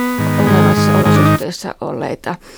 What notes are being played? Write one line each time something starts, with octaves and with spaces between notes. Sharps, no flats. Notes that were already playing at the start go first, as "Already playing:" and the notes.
Already playing: B3
G#2 D#3
G#2 D#3 G#3
G#2 D#3
G#2 D#3 G#3
D4
D#4